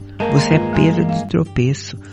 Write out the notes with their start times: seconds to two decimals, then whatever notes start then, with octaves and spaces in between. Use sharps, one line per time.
0.20 G#3 A#3 A#4 A5
0.36 D#3 C6
0.50 F4 G#4 B4
0.73 G3 G#5 C6
1.09 F5